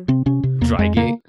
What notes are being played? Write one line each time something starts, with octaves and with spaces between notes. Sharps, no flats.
C3 C4
C3 C#4
C3
E2 A#3
F2 G#3
C#3 A#3